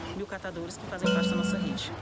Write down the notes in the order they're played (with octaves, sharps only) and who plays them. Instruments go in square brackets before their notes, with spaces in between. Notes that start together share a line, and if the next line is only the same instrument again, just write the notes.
[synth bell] F#3 G#3 B4 F6 E7 F#7